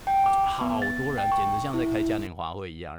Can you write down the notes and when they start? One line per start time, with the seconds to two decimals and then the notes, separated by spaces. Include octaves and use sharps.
0.07 G5
0.26 D6
0.61 B3
0.82 A6
1.18 G5
1.32 C#6
1.74 E4